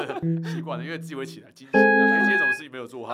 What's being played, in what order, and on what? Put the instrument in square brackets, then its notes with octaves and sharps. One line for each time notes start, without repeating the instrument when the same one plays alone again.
[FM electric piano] E3
[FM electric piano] G#3 C4 A4 [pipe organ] G#5